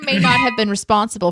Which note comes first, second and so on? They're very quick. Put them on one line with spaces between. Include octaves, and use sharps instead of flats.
D#6 C7 B5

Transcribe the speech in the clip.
may not have been responsible